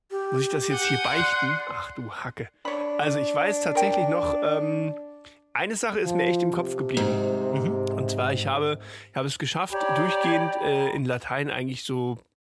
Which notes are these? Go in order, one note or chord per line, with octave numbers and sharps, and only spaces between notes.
G4
F#5 G#5 G6
D5 C6 F#6
D4 C#5 B5
A#4 G5
F3
C3
G#2
G4 C#5 D5 G5 A#5 B5